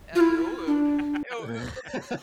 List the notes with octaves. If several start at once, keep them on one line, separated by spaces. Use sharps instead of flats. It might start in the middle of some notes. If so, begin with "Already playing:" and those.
F4
E4
D4